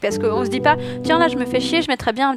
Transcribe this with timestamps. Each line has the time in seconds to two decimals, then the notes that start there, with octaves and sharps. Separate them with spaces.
0.10 G2 A4
0.26 A4
0.34 G4
0.58 B2 B3
1.05 C2 B3
1.52 C2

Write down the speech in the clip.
Parce qu'on se dit pas tiens là je me fais chier, je mettrais bien un